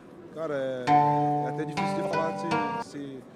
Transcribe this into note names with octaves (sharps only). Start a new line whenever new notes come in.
D3
G3
B4
A#3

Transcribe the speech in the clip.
cara, é, é até difícil de falar se, se,